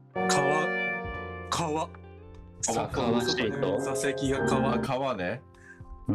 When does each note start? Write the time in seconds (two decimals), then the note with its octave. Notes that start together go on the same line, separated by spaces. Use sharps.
0.16 F#3 A#3 D5
2.98 A#1 D#2 B2
3.21 G6
3.50 C#3
3.78 G#4 C5 E5
4.35 D2 C3 A#3 A#4 G6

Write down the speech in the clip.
川、川。あ川シート？座席があ、川。川